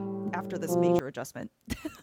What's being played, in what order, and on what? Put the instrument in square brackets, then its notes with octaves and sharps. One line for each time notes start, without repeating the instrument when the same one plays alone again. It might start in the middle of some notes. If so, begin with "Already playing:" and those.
Already playing: [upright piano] A2 G3
G3
[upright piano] B2 [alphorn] F3